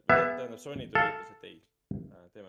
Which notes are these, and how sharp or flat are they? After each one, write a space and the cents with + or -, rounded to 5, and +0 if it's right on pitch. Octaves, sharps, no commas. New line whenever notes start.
B3 +0 G#4 -30 E5 +20
A4 +0 F5 +0